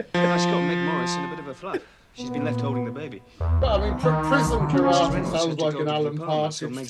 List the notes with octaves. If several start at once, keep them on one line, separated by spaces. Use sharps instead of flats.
F3
A#2 B3
E2
C2
D#3
B1
D3
C#4
F1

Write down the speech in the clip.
no, she's got Meg Morris in a bit of a fluff. She's been left holding the baby. But I mean, pr- prison karate sounds like an to the Alan department, so Partridge